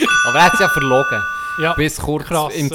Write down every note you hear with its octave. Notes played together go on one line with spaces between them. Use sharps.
D6 F#6 E7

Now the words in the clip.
Aber er hat es ja verlogen. Ja, Bis kurz, krass, im ja.